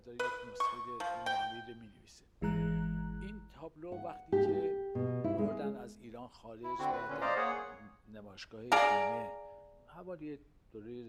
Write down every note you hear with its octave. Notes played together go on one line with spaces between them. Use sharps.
B4
C#6
F3
G5
G#1 E3 G#3 A#5 F#6
F#5
G4
G4
B2
E4
G#3
E4
D3 C4 F#4
B4
A#2 D3 C#4
C5 D5 D#5 F5 A#5
A#3 G#4 C#5 F#5
G#4 D5 F5 A#5